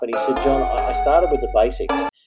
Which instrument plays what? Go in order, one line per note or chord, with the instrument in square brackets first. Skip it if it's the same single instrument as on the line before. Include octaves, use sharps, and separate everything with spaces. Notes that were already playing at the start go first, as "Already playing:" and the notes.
[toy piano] A4 C5 G#5 [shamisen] E5
[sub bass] F#1 [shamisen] F4 [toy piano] A4 [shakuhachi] F#5
[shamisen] G#3
[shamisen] C#4 D5 [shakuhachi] A5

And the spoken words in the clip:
And he said, John, I started with the basics.